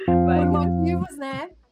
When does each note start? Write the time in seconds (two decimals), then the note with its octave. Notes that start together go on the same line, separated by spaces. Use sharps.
0.08 F2 F3 C4 F4 C5 F5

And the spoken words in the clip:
Vai por que, motivos, né?